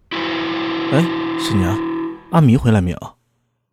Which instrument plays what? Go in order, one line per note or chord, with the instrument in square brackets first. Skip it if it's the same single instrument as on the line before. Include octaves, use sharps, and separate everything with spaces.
[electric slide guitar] E4 F#4 B4 C5